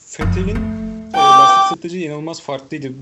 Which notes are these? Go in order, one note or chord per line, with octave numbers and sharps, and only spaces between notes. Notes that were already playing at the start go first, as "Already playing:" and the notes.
F#1 F3
A3
G5 D6